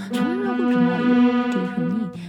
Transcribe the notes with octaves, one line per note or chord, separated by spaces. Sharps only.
B3
B3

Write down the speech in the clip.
「そんなことないよ」っていうふうに